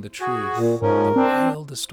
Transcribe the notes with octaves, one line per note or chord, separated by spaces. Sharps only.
F#4 G#4
A#2
G#2 F3 C#4 A#4
C4 D4